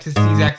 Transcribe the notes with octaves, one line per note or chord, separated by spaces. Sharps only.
G#2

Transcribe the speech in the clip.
to see Zack